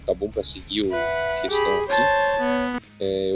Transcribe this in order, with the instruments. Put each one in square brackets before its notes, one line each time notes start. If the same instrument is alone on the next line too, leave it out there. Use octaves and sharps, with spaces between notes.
[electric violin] B4 F#5 [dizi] E5
[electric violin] G4 B5 [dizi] G#4
[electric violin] C5 A5 [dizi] C#5
[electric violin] B3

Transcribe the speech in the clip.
tá bom pra seguir o questão aqui. é,